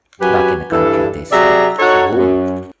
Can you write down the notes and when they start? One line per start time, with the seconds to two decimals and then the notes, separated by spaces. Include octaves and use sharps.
0.21 F#2 F#3 G4 B4 G#5
0.71 G2 E3 A4
1.32 C3 F#3 G#4 D5 E5 A#5
1.78 D#4 F#4 A4 C#5
2.16 F#2